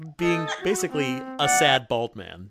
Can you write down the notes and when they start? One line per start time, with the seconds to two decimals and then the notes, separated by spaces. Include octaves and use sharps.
0.20 A4 D#5
0.61 F#4
0.92 C4
1.43 D5 F#5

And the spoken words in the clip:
being basically a sad bald man.